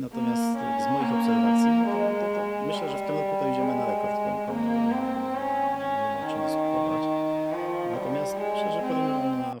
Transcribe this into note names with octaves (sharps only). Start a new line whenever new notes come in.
A#3
C#4
A#3
G#3
G3
G#3
A#3
C4
C#4
C#4
D#3
F3
G3
G#3
C4